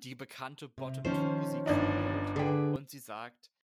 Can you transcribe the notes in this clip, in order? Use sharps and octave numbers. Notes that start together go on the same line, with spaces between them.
C3
D#3 F3 C#4 C5
G1 D4 D#4
D3 G#4 B4 G5